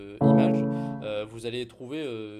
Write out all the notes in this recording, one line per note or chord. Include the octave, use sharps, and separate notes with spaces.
C#3 E3 A3